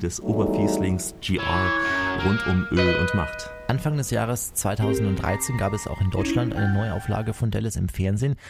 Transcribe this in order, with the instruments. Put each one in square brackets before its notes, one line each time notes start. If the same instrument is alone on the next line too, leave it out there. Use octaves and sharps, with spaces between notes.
[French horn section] E2 F#3 G3 A3 D#4
[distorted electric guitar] E3 [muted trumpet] C#5
[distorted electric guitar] F#2
A#3
[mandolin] B4 D#5
[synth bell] C4 G4 A#4
A5 A#5 D6 A#6 C7
C#4 D#4 E4
F#5 G5 F6 G6 A6